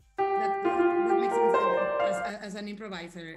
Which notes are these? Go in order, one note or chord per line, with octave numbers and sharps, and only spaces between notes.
G4
F4
G4
F4
G4
A#4
C5
D5
F5